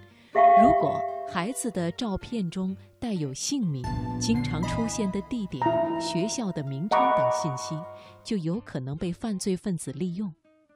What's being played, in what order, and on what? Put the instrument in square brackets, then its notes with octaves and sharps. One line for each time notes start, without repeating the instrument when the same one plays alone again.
[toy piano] G4 E5 F5 G5 C#6
[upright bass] A#1 B3 [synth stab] A5
[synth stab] D3 C7
E3 D#5 B5
[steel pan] E4 A#5
D#5 F#5 A#5 B5 C#6 D6